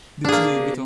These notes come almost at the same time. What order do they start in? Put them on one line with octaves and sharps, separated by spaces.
D4 G#4 A#3